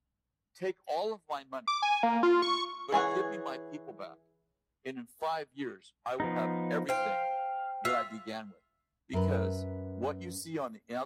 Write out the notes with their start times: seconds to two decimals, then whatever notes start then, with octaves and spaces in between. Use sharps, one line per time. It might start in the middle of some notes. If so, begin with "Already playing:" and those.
1.67 D6
1.82 G#5
2.03 A#3
2.23 F4
2.42 C#6
2.92 E3 G#4 C#5 F#5
6.20 F3 B3 D#4
6.89 C5 F5 G5
7.85 F4 E5
9.13 F#2 A#4 B4